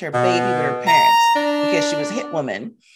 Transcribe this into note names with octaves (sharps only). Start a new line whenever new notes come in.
B2
A#5
D4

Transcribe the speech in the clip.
her baby with her parents because she was a hit woman